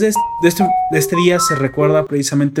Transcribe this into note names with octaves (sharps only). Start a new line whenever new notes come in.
A#5
F#5
G4
C6
E6
A#6
G4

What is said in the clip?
de este, de este, día se recuerda precisamente